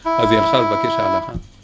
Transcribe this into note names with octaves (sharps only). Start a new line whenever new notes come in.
E4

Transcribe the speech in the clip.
אז היא הלכה לבקש העלכה.